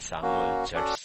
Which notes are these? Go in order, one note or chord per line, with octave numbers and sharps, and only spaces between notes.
A#3 C#4 F#4
C#4 F#4 A4 D5 F#5